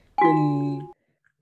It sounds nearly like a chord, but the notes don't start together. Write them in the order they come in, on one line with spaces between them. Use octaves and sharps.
G#5 F#4 F4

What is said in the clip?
el,